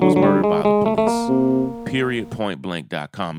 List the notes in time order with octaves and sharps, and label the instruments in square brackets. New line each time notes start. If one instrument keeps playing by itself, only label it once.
[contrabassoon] D3 [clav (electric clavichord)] F#3
[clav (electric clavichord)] F#3
G3
G#3
G#3
A3
A3
A#3
[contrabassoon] C3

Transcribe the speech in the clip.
was murdered by the police. Period pointblank.com.